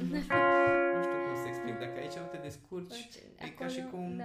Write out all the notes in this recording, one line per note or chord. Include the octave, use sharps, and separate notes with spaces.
C#4 F4